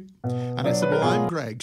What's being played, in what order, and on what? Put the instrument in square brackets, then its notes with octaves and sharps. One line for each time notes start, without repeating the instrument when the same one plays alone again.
[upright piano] B2
F#3 D4
[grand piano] B4
A#4
[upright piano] B2 [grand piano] F4 G#4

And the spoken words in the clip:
And I said, Well, I'm Greg.